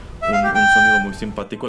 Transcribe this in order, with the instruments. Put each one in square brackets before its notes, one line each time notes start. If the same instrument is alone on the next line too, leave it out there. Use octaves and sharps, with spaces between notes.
[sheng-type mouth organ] E5
F5
G4
G5